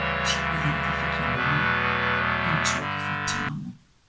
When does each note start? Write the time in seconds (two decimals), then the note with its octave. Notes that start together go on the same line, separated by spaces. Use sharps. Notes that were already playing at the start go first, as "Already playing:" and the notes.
Already playing: D2 C#3 E3 G3 C#5
1.34 E2 B2 F#3 A3 B4
2.78 G2 D3 G3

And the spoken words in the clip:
ci identifichiamo in ciò che facciamo,